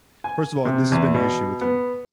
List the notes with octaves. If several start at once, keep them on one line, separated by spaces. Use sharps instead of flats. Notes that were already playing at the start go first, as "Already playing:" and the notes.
G#5
C3
E2
B2
B3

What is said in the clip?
First of all, this has been the issue with him.